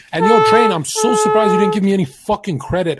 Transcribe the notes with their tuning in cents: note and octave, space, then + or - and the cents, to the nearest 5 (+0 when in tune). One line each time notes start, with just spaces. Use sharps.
A4 -10
A4 -45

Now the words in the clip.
And yo, Train, I'm so surprised you didn't give me any fucking credit.